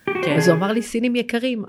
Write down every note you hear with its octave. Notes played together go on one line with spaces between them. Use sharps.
G4
F#4
C5
D4
G#4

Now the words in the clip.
כן. אז הוא אמר לי, סינים יקרים.